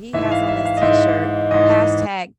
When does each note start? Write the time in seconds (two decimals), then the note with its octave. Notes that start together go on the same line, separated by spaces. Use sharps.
0.13 G#2 E3 E5
0.32 F5
0.49 E5
0.66 F5
0.77 D#5
0.82 G#2 E3 E5
1.51 G#2 E3 D#5